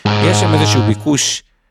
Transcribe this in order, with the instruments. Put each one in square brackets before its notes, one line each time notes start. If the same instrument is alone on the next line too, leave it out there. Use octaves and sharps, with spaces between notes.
[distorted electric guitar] G#2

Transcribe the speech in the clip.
יש שם איזשהו ביקוש